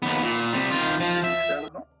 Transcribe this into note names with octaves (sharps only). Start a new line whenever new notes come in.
D#2 B3
A#2
C3 G3
D#3 F4
F3
E5